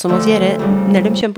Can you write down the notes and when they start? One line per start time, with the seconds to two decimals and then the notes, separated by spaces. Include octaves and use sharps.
0.09 D2 D3 F3 A3
0.59 F2 C#3 G3